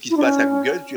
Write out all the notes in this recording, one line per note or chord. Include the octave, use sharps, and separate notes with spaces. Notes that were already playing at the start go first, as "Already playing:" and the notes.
E4
D4
C#4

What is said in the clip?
qui se passe à Google, tu